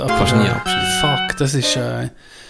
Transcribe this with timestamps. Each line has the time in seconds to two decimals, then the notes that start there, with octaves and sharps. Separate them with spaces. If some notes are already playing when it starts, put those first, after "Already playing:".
0.08 A2 A3 F#4 G#4 F5 C6
0.66 F#3 F#5 E6 G6
1.62 D4 C5 D#5